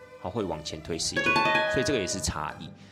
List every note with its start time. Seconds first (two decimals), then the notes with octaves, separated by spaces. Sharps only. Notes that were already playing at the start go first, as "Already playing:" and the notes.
1.16 C#5
1.26 B4
1.36 A5
1.45 D#5
1.55 G#5